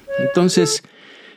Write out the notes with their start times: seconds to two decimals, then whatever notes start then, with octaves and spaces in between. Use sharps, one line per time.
0.08 C#5
0.54 A4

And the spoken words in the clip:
Entonces,